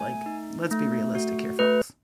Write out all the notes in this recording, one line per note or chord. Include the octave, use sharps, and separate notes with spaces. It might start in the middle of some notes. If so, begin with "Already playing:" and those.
Already playing: A3 G#5
D#4
A3
F#4
A3 B4